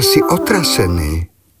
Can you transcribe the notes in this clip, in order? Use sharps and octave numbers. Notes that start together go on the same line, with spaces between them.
G4
E4
E4
D4
C4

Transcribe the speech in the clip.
si otrasený?